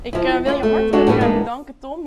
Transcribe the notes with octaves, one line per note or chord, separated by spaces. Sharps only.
F3 E4
C#4 E4 F4 D5
A3
G#3 D4 F#4 A4
A2 E3 G3 B3 D4
E3 G#3 A#3 B3 D4 D#4